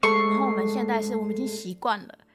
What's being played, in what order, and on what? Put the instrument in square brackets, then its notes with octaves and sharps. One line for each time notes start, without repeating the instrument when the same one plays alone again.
[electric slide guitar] G#2 G#3 A3 [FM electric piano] A4 C7 [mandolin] C#6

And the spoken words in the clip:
然后我们现在是我们已经习惯了，